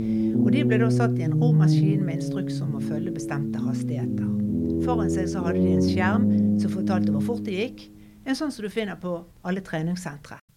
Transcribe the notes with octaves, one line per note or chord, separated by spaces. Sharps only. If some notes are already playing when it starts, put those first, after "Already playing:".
Already playing: A2
B2
D#3
C#3
A2
B2
G#2
E2
F#2
G#2
G#2